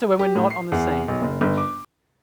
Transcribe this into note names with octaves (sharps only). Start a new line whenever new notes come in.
G4
A2
C7
E2
B1
F#1
G1
D6